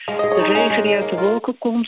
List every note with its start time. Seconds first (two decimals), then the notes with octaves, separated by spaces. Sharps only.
0.08 G#3 F5
0.19 G#4 D#5
0.32 C#5
0.39 D#4 A#4
0.55 G#3 C#4
0.70 G#3
0.86 G#3
1.02 A#3
1.18 F4